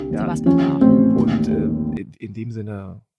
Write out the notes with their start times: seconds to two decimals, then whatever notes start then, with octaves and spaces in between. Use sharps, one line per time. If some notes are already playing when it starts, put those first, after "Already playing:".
Already playing: C2 D3
0.11 D#2
0.46 F3 C#4
0.81 A1 C4
1.16 D#2
1.51 D#2